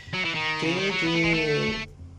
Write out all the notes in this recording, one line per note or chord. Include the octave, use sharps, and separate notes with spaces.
F#3
E3
D#3
C#3
D#3
F#3
B3
A3
G#3
A3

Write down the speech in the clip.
cree que,